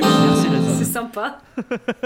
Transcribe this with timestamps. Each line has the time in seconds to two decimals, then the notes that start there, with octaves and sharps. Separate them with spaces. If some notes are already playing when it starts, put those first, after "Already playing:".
0.02 A1 F2 G3 D4 C5 D#5